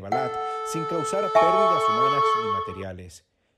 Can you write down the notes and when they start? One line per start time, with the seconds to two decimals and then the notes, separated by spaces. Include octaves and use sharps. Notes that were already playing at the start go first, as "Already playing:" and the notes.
0.12 A4 F#5
1.35 E5 G#5 A5 C#6